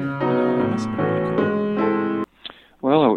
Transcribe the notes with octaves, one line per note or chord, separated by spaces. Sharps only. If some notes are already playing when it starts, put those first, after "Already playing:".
Already playing: C#3
F#3 B3 D#4
A2
E3 A3 C#4 F#4
G#3
C4 E4 A4